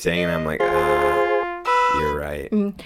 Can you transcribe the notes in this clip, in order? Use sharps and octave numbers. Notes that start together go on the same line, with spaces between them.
D#5
F4 G#4 C5
B4 E6